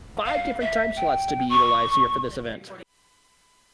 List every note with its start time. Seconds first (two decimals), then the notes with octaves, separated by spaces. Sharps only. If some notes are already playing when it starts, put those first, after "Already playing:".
0.25 F5
0.60 E5
0.96 G5
1.49 C#6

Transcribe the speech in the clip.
five different time slots to be utilized here for this event.